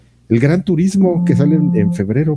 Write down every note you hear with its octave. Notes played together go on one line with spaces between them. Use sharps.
F3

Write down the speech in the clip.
el Gran Turismo que sale en, febrero.